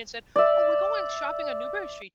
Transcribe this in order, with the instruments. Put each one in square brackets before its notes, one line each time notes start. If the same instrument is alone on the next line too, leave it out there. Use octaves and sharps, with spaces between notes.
[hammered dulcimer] D5 E5